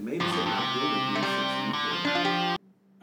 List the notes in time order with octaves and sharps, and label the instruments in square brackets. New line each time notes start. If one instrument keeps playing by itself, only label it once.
[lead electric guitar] G2 [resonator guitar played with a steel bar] F3
[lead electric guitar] F2
G2
C3
[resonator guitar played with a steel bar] A3
G3
[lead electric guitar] D3
F3
[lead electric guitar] F3 [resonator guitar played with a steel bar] D4
[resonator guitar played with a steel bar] F4
G4